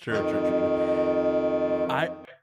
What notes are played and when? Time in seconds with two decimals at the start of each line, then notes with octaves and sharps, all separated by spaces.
0.10 F2 D#3